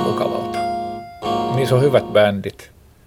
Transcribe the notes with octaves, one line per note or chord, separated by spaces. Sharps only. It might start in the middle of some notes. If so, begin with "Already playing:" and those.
Already playing: G#2 F3 A#3 F#4
F5
A#1 G#2 F#3 A#3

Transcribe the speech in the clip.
mukavalta. Niissä on hyvät bändit.